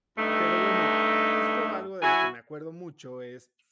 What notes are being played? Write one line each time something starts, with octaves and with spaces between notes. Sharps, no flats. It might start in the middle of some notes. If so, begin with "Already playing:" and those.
G2 A3 D#4
F#3 E4 F#4 G#5